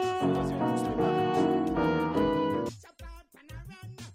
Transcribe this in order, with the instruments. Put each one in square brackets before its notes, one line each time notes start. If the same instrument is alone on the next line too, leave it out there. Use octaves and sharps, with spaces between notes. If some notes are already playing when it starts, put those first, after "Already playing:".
Already playing: [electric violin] F#4
[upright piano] F#1 F#2 C#3 F#3 C#4
[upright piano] B2 A#3 D#4 A#4 [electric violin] F#4
[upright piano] D#2 D#3 F#3 A#3 [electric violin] F#4
[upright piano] F#2 D#3 F#3 A#3 E4
[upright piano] E2 D#3 A#3 [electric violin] A#4
[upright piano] F#2 D#3 G#3 [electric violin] B4
[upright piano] A#2